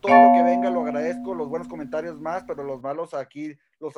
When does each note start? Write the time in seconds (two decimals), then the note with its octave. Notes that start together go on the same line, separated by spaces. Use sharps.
0.07 B3 C#5 F5 A5 C#6 A6